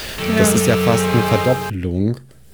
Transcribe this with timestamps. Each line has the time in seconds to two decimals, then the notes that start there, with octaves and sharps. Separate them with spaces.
0.19 F#2 D#3 G4 A4
0.94 G#4 C5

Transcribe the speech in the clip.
Ja. Das ist ja fast eine Verdoppelung.